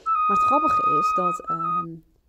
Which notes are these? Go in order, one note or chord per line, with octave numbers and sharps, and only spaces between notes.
E6
D#6
E6
E6
D#6